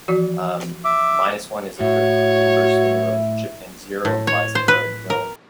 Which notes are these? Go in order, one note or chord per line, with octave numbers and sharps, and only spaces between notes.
E3 F3 F#4
E5 D6
A2 E4 F#4 C#5
A2
C#5
C5
B4
A#4